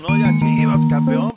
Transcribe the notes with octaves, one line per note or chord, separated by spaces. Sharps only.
D#3 A#3
D#3 G#3
D#3 A#3
D#3
D#3
D#3
C4